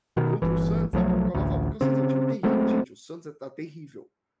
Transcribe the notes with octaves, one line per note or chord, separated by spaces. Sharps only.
B2 D#3
G1 E3
B1 F3 F#3 A3
A1 D2
C#3 C4
F#3 G#3 A3 C4